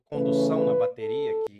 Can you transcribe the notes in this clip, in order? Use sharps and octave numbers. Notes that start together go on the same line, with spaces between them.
C#3 E3 A3 C#4 B4
B4
A4